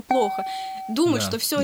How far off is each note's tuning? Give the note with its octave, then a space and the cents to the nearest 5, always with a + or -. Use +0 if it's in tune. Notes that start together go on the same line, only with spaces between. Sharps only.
G5 -45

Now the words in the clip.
плохо, думают, да, что все да.